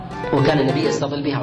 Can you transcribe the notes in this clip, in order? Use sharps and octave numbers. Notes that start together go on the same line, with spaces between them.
G3 D4
B4
G4 A4
G4
A2 G3 F4
D#2 G#3 A#3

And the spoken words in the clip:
وكان النبي يستظل بها.